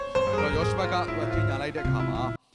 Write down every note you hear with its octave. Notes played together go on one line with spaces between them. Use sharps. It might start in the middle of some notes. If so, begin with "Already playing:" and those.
Already playing: C5 C#5
F2 C5
G2
G#4
F2 A#4
A#2
G#2 G#4
F4
G#2 E4
A#2
G#2 F4
F4
C3
E4
A#2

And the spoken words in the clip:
အဲ့တော့ယောရှဘကသူကကြေညာလိုက်တဲ့အခါမှာ